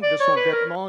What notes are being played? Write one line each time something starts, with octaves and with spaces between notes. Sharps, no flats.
D5
C#5
B4
A#4